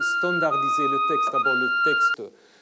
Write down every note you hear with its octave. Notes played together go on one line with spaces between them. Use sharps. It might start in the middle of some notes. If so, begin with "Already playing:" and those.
Already playing: F6
D#6
D#6
F6